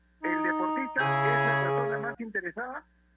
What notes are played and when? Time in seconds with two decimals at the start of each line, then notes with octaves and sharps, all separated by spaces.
0.23 D#4
1.00 C#3 C#4 E4 G#4